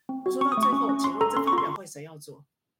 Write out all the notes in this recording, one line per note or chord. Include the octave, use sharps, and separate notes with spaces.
C4
F#4
C4 C#6
D#6
A3
C#6
C#4
C#4
C#4 C6
A4 A#5
C#4 C6
C#6
F4
C6